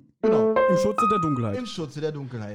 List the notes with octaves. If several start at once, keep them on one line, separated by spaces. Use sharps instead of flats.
A3
C5
D#6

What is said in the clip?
Genau. Im Schutze der Dunkelheit. Im Schutze der Dunkelheit.